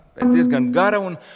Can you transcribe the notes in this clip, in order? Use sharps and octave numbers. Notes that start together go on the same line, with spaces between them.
B3